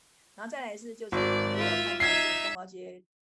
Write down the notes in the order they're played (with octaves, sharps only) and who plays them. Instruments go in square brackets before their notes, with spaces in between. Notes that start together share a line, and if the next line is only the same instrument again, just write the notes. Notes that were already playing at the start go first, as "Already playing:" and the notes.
[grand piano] G#1 [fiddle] D5
[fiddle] F4 E5
[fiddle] D#4 E5 [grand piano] G#6 C7